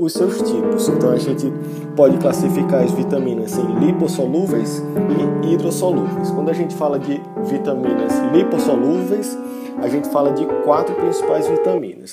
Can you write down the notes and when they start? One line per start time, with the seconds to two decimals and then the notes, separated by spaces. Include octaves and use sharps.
0.15 G#3 A#3
0.39 A3 B3
0.63 G#3 A#3
0.87 D3 E3
2.08 E3 F#3
2.32 F3 G3
2.44 F#3
2.56 F3 G3
2.79 F#3 G#3
3.52 F3 G3
3.76 E3 F#3
4.48 D3
4.96 F#3 G#3
5.09 D3
5.21 D3
5.92 F3 G3
6.16 F3 G3
7.36 G3 A3
7.85 C4 D4
8.09 C4 D4
8.33 A#3 C4
8.57 B3 C#4
9.77 C4 D4
10.01 C#4 D#4
10.25 G4 A4
10.49 A4 B4
10.73 G#4 A#4
10.98 G4 A4
11.22 G#4 A#4
11.45 G#4 A#4